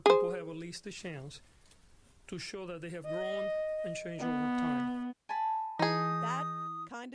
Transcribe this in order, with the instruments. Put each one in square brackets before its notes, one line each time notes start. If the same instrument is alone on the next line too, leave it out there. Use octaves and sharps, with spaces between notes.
[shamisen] G#4 C5
[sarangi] D#5
B3
[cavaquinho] G#5 A5 B5
[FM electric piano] E3 [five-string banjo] D#4 G#4 [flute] D#6